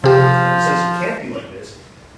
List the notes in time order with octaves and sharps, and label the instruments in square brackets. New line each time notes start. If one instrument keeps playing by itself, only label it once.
[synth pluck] C3 G4 [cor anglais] F3